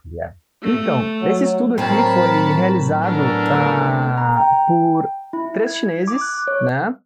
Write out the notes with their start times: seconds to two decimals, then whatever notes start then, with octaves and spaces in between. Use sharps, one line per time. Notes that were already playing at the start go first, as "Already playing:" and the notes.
0.62 A3
1.22 F#3
1.78 A2 F#3 C4 C#4 A#4 A5 B5
3.02 B3 C#4 D4 A4 A#4
3.46 D2
4.18 A#5
4.36 G5
5.33 E4
5.67 G#6
6.08 D6
6.21 F#6
6.48 C#5